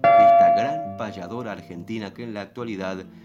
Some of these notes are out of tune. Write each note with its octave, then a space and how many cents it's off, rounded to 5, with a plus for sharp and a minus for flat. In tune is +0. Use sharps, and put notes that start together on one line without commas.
D5 -30 F5 -30